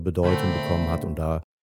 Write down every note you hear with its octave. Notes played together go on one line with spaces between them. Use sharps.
A#2 D3 A3 C4 B5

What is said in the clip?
Bedeutung bekommen hat. Und da